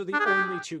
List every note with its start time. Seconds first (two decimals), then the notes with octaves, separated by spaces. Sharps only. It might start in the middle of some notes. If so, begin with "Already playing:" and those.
0.14 D4
0.20 G#4
0.26 G4